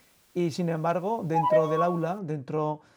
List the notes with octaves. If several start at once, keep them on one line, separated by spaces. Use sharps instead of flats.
G#5
B5
D#5
C#6